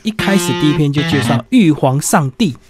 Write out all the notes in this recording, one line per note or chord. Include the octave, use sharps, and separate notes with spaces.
F3
E3
G#2
A#2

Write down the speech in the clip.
一开始第一篇就介绍玉皇上帝。